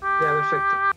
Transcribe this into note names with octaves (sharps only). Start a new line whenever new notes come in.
G4